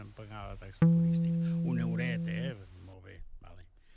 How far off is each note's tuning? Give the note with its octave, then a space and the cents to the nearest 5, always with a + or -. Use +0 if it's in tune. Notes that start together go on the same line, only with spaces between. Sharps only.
E3 +35